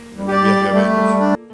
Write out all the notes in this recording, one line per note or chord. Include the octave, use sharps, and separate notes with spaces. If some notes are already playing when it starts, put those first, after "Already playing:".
G3
G4 D5
G3
G3 A3
D4